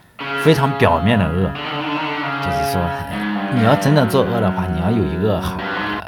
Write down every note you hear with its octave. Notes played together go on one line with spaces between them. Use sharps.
C#3
D3
D#3
D3
D#3
D3
D#3
D3
C#3
G#2
G2
G2
F#2
G2
G#2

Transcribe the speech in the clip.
非常表面的恶，就是说，你要真的做恶的话，你要有一个好，